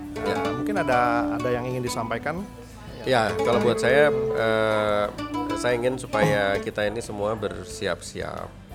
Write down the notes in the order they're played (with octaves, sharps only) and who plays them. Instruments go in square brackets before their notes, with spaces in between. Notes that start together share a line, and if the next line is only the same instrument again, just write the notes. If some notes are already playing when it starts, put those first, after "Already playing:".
Already playing: [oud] D4
A3
B3
C#4
D4
E4
D4
F#4
B3
A3
C#4
B3
G#3
A3
B3
D4
E4
E4
C#4
A3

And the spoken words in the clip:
Uh, Ya. Mungkin ada ada yang ingin disampaikan. Ya, kalau buat saya, eh, saya ingin supaya kita ini semua bersiap-siap,